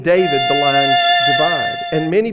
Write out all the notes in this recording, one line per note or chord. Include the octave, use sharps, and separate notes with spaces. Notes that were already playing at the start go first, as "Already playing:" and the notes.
F5 A6